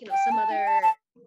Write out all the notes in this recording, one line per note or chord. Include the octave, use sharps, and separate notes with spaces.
G5
A5
G5
A5
A5